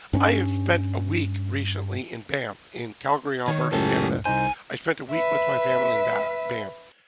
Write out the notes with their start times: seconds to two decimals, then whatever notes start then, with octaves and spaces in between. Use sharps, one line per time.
0.13 G2 C4 C#4
3.48 D#3 C#5
3.73 C#2 F#2 A2 G4 A4
4.25 C2 D#4 C5 G#5
5.11 B4 E5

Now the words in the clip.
I have spent a week recently in Banff in Calgary, Alberta, Canada. I spent a week with my family in Banff.